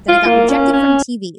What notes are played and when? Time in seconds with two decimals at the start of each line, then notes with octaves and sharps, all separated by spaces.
0.09 F4
0.26 A#3
0.50 C#4
0.73 C#4